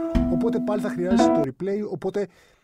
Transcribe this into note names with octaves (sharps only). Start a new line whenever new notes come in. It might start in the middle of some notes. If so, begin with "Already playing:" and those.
Already playing: E4
B3
A#3
B3 E4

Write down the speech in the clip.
Οπότε πάλι θα χρειάζεσαι το replay, οπότε